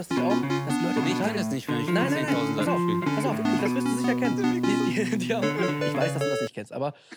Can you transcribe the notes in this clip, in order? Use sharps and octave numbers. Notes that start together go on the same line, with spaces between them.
C#4 F4
B2
C#4 F4
C#3
C#4 F4
B3 D4
B2
C#3
B2
A2
D3
F3
C#3
D3
D3 C#4
D3
F3
F3
D3 C#4
A2
B3 D4
B2
C#4
B3
C#4
B3 D4
C#4 F4
D3 A4 C#5
F3 A4 C#5
D3
B4 D5
C#3
B4 D5
A4 C#5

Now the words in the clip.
das nicht auch, dass die Leute Nee, ich total- kenn das nicht, wenn ich vor nein, nein, nein, 10.000 pass Leuten spiele. Pass auf, ich, das wirst du sicher kennen. Die, die, die haben, ich weiß, dass du das nicht kennst, aber